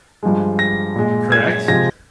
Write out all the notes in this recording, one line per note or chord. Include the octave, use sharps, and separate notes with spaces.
G2 F3 G#3
A#6
A#2 G#3
G#6
C3 F3 G#3 A#6